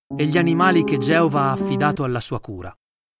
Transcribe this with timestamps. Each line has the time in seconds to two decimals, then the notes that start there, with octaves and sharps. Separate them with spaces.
0.10 C#3
0.35 C#3
0.60 G#3
0.85 G4
1.10 G3
1.35 G3
1.60 G3